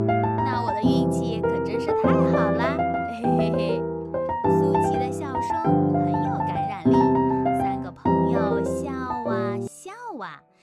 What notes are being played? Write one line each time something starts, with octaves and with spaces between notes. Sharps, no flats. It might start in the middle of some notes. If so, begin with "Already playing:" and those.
Already playing: A2 G3
F5
A5
A#5
A#5
A5
F2 C3 E3 G3
A#4
A#4
A4
F2 E3 G3 C5
D5
E5
F5
F5
E2 E3 G3 G5
E5
C5
A#4
C5
A#5
G2 E3 G3 A5
A5
G5
G5
A#5
A5
G2 D3 F3 G5
F5
A5
G5
A5
G5
E2 C3 G3
A#5
A5
A#5
A5
F5
G5
F2 E3 G3 A#5
D5
A#4
C5
A5
A#2 G3 D5